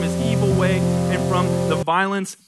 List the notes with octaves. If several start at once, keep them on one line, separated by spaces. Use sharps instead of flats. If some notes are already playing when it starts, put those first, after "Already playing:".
Already playing: F2 G3
C3
F2
F3
C3
F3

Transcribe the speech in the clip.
his evil way and from the violence